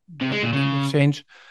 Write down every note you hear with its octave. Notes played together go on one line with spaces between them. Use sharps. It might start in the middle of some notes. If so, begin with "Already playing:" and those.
C3
G#3
A#2
C#3